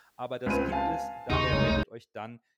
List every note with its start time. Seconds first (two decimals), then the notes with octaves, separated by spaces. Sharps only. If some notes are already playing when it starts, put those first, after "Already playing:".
0.46 C#2 C4 D#7
0.72 F5 G#5 A5
1.30 D#2 C#3 D#4 G#4 C6 C#6
1.52 F1 C2 G#3 A3 C#5